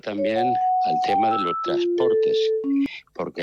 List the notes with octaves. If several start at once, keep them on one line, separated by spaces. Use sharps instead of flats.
C#5
F#5
F#5
G5
E6
F4
A4
C#4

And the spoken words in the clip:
también al tema de los transportes, porque